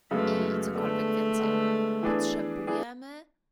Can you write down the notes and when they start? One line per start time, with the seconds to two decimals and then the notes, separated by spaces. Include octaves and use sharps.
0.11 F#2 C#3 G#3 A3 B3
0.75 D3 G#3 A3 B3
1.39 D3 G#3 B3
2.03 E3 B3 D4 G#4
2.67 E3 B3 D4 G#4